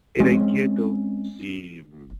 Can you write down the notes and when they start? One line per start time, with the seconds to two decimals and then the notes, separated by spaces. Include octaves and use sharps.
0.20 G#3 C4 C#4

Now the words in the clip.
era inquieto y